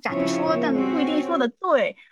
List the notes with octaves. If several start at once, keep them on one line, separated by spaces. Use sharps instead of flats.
C#3 F3 C4 E4 C#5
C4 C#4 F#4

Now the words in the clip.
敢说，但不一定说的对，